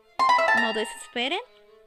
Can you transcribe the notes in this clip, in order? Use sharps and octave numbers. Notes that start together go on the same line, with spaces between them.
C6
B5
E5
A5
A#5